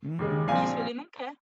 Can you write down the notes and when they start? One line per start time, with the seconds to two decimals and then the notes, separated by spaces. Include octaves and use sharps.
0.19 D#2 C#3 G#3
0.48 A#1 A#2 F3 C4 F5 G#5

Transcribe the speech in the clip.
Uhum. Isso ele não quer.